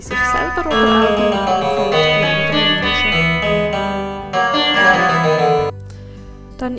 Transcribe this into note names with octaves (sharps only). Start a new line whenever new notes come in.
B3
A3 A#3
A3
G#3
G#3
G3
F#3
C#3
C#3
D#3 B3
C#4
D4
B3
E3
G#3
G3
F#3 A#3
D4
G3 A#3
F#3
F3 B3
E3
D#3
D3